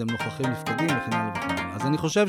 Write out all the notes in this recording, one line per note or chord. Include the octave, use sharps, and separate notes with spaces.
C5
D#3 A#4
D#3
C4 G#4
D#4
C4 F4
F3 F4
A#3
C#4
D#4
A#3 F4
F3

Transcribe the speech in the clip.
הם נוכחים נפקדים וכן הלאה וכן הלאה. אז אני חושב